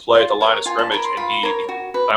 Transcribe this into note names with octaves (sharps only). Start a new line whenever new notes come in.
F4
A#4 C#5
F4 G#5
A5
A#4 C#5 B5
C6
F4 B5
A#4 C#5
F#4
B4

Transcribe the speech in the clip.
play at the line of scrimmage, and he, I